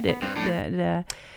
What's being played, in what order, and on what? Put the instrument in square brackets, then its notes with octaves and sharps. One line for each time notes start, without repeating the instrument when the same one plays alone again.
[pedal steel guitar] B3
[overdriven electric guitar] G2 [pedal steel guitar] C4
[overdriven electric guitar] A2 [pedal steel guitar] D4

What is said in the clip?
De, de, de,